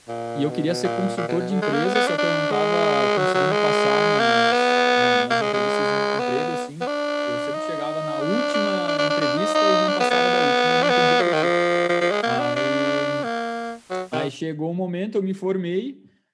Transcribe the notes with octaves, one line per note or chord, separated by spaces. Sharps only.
A#2
B2
B2
A#2
A#2
B2
B2
D3
G#3
A#3
B3
B3
D4
D4
G#3
F#3
F#3
G#3
A#3
B3
A#3
G#3
G#3
B3
B3
D4
D#4
D4
D4
D4
D4
D4
D4
D#4
D#4
D4
B3
B3
D4
B3
F3
D#3
F3
F3
F3
G#3
A#3
D4
D4
A#3
F#3
D#3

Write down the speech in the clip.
E eu queria ser consultor de empresa, só que eu não estava conseguindo passar nas, no, nas entrevistas de emprego, assim. Eu sempre chegava na última entrevista e não passava da última, eu não entendia por quê. Aí, aí chegou um momento, eu me formei,